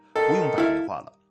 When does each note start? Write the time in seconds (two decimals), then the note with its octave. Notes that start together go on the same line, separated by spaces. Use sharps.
0.16 D#3 A4
0.58 E4 F5